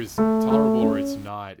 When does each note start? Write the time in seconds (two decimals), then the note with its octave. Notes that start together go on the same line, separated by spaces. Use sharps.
0.18 A3
0.50 A3
0.82 C#4